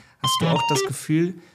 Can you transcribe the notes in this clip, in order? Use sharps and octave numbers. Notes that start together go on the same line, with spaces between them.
C6
E3
A#5
G4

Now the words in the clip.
Hast du auch das Gefühl,